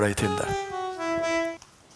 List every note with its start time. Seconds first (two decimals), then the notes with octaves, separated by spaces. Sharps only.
0.19 G#4
0.44 G4
0.71 F#4
0.96 E4
1.21 E4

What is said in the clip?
dig till det.